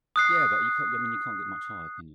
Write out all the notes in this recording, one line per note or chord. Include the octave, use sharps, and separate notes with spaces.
D#6 F#6 C7